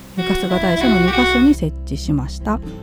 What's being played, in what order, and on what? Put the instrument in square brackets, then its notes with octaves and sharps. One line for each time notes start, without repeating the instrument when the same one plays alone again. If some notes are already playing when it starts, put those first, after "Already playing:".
[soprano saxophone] F#4
E4
E4
F#4
G4
F#4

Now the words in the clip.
春日大社の2カ所に設置しました。